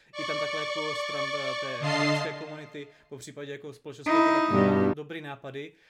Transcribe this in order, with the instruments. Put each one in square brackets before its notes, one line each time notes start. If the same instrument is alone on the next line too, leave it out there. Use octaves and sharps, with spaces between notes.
[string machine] D5 C#6
D3 D#5 F5 A5 C6 C7
[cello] D#4 E4
[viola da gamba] G2 B2 G3